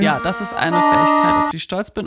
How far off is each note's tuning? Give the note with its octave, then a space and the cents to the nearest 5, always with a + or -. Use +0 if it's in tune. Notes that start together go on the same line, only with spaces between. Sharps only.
A#3 +0 A#4 +0
D4 +0 D#5 +0 A#5 +20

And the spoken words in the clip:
Ja, das ist eine Fähigkeit, auf die ich stolz bin.